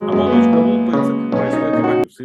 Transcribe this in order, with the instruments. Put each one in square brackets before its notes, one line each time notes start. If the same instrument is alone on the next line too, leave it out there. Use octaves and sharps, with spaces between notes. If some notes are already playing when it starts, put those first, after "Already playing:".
Already playing: [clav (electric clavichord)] G#1 [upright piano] F#3 G#3
[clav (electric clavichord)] F#2 [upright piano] G#3
[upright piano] B3
A#3
[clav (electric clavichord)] E3
C#3
[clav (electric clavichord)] B1 [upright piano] C#4
[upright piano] D#4
[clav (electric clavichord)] A#2 [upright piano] D#4
[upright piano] F#4